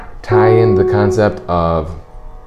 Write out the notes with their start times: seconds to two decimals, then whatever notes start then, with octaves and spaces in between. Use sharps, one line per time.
0.32 F#4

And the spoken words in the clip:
tie in the concept of